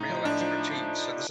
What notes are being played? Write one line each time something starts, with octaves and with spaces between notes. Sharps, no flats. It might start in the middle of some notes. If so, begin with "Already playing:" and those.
Already playing: A2 D#4
F3
A2 D4
F3